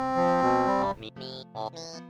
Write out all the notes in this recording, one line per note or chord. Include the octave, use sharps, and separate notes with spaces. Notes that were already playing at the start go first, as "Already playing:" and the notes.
Already playing: C4
F3
B2
G3